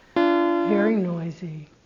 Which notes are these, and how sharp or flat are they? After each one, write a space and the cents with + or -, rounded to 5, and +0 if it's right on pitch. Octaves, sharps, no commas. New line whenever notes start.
D4 -15 F4 -35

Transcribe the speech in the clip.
Very noisy,